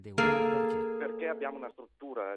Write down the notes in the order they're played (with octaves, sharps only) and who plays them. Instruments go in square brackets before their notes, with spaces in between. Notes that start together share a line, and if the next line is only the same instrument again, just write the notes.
[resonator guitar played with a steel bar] A#3 G#4 A4